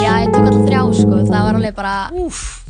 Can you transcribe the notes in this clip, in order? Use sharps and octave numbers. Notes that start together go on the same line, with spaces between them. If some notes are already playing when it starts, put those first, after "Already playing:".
Already playing: G#2 G#4
F#3
A3 A4
G#2 G#4 B4
G#2
F#3
A3
G#2
A2
F#3
A3